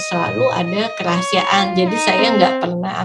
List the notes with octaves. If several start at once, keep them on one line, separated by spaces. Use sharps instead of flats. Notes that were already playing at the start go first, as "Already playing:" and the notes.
Already playing: D#5
D#5
C#5
F4
D#4
C4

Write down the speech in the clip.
selalu ada kerahasiaan. Jadi saya nggak pernah